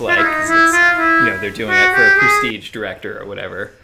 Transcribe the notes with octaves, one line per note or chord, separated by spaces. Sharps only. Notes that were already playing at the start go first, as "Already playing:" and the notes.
F4
E4
D#4
E4
F4
E4
F#4
G4
G#4